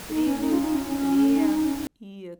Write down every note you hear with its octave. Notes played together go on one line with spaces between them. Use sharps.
D#4
C#4
D#4
F4
D#4
C#4
C#4
D#4
D#4
C#4